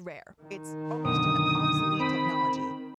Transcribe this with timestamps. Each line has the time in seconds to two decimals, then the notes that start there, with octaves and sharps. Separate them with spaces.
0.41 D#3
1.04 F#2 B2 D3 D#6
2.00 C4 B5